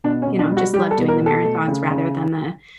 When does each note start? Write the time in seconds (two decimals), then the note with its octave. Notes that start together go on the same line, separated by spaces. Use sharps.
0.04 B2 D4
0.22 C#4
0.27 B2
0.39 D4
0.51 G3
0.57 F#4
0.73 G3 G4
0.91 A4
0.98 B2
1.08 A#4
1.21 B2
1.26 A4
1.44 A3
1.68 C#3
1.90 C#3